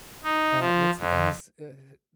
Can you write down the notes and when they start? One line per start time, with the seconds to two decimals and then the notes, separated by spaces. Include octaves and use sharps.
0.23 D#4
0.60 F3
0.98 F2